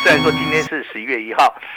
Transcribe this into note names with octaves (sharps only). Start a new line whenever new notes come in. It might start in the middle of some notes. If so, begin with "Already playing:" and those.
Already playing: F1 C#6
E2 C3 D#3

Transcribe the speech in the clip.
虽然说今天是十一月一号，